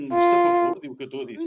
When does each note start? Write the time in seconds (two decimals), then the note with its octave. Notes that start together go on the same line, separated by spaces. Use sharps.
0.13 F4